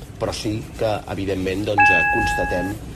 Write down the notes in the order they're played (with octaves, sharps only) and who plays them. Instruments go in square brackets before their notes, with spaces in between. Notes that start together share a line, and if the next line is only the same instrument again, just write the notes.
[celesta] G#5 G#6 E7